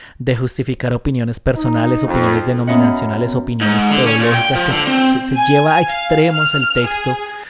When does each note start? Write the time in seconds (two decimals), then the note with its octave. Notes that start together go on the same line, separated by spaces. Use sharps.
1.55 D#4
2.07 F2
2.67 F#2 B3 C#4 D#5 E5 F#5
3.61 G#2
3.90 D3
4.06 C#4
4.20 A#2
4.34 G5
4.55 F3
4.71 D3
4.87 C4
5.36 G#5
5.86 F5
6.31 F6
6.86 G#4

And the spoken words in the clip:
de justificar opiniones personales, opiniones denominacionales, opiniones teológicas. Se, lleva a extremos el texto